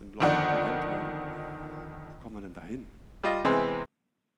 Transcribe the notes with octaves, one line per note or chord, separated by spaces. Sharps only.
G1 F2 D#3 D5 F#5
G3 F4 D#5
C3 E3 G#3 B3 C4